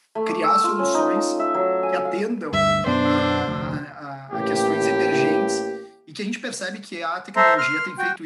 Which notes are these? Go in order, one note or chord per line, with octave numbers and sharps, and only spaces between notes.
A3
D6
E6
F4
C#4
D#4
A5
E5
F#3
G#5
F5
D2 G2 E5
F#2 B2 B3 D4 C5
F1 D2
A1 A2 E3 A#3 G4
A4 C5 E5 A#5 C6
C6 F6
F#4 G5